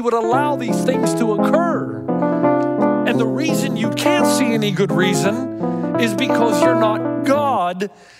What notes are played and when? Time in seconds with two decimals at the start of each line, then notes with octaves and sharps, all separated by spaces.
0.24 F4
0.33 C3 E4
0.68 F3 G#3 D4
0.94 A4
1.03 E3 E4 G#4
1.39 G#3 C4
1.74 C3
2.08 F3 B3 D4
2.22 D4
2.32 E4
2.43 C3 D4 F4
2.78 G#3 B3 D4
3.14 C3
3.49 E3 G#3 C4
3.84 B2 D4
4.06 D4
4.19 G#3 B3 D4
4.54 D3
4.90 G#3 C4
5.03 G#4
5.15 F4
5.24 A2 E4
5.60 F3 B3
5.83 D4
5.95 B2 E4
6.18 D4
6.29 B3 D4
6.41 E4
6.52 D4
6.62 B2 E4
7.00 B3 D4
7.35 A2